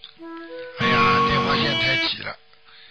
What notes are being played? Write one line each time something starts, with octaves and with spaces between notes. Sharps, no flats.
E4
B4
F#3 A#3 C#6
E4 E5